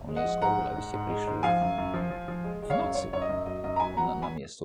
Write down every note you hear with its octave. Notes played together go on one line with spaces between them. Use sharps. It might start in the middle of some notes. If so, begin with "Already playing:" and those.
G#3
D#5 F#5
F3
G#2 F#5 A#5
G#2
G#2
G#2
G#3
G#2
F3 F5 G#5
F#2
F#2
F3
F3
F3
G#3
G#3
C#5 F5
F#2
F#2 C#5
F#2 C#5
D#5
F#2
F#3 D#5
F#2 D#5
A#5
F#3 G#5 B5
F#3 F#5 A#5
G#5 B5